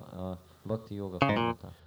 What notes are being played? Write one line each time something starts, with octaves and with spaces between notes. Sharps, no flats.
C#3
G#2
A#2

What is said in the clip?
a Bhakti Yoga folyamata.